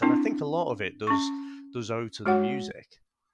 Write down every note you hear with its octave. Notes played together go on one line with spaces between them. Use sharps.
C4 D4 E4
C#4 C#6
G#3 F#4 C#5 F#5